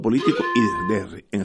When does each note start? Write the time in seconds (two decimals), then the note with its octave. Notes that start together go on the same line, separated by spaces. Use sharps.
0.18 F4
0.23 G#4
0.29 A#4
0.34 B4
0.40 F4